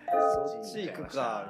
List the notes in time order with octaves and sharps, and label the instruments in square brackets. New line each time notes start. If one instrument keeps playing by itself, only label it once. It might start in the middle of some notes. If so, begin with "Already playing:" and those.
[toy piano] F5
C#4 A4 C5 D#5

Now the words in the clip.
そっち行くか、みたい